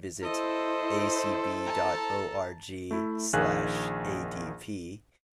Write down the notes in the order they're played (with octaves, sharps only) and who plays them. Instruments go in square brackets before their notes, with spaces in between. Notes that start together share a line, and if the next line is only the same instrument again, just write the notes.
[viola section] E4 C5 [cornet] A4 [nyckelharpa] D#5
[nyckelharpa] A5 A#5
[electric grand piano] A3 E4
A#1 D#3 G#4 F5 G#5 F#6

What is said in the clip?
visit acb.org slash adp